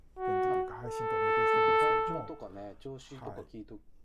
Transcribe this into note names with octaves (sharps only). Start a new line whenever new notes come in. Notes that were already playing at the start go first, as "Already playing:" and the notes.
F#4
A4